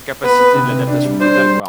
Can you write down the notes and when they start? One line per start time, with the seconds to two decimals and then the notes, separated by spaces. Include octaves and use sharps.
0.23 B3 B4
0.39 B3
0.55 C3
0.71 C3
0.87 D4
1.05 G3
1.20 D4 C5
1.37 G3